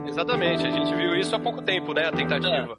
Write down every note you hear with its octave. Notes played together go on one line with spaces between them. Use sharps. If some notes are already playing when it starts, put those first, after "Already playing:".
Already playing: E2 D3
E2 G4
E4
D4
D3 E4
E2
D3
E2 G4